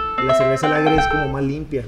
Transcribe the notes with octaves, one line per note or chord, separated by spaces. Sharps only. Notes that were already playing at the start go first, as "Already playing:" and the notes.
Already playing: A4
C4
E5
C4
C4 G5
A5
A4 G5
G5
A4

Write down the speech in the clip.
la cerveza lager es como más limpia.